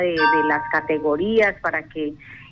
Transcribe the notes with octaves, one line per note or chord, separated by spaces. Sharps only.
A#5 D6 G6 A6